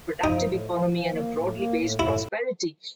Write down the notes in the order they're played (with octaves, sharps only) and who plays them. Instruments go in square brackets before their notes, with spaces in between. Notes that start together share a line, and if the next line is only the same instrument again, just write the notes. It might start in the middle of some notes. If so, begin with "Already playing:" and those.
[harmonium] F3 [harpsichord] D#4
[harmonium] A2
F3
F3
A#3
A2
A#3
A2
[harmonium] A2 [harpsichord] E4